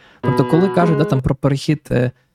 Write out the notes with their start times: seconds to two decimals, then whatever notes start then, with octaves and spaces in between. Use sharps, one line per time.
0.23 B2
0.53 F#4
0.81 G#3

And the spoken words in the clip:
Тобто, коли кажуть да, там, про перехід е,